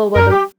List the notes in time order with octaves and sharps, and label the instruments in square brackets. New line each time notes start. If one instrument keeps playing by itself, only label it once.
[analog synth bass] F#2 [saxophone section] A#4
[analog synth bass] G2
[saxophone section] G4